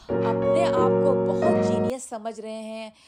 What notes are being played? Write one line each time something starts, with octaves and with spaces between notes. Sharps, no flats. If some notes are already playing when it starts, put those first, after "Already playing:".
A#2 F#3 A#3 C#4 A#4
C#5
A#2 F#3 A#3 C#4 A#4
G#2 F#3 A#3 D#5